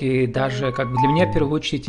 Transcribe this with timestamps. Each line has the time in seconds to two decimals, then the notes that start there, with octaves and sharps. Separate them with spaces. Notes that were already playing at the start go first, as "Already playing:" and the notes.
0.35 G#3
0.63 C#6
0.97 A5
1.18 G#2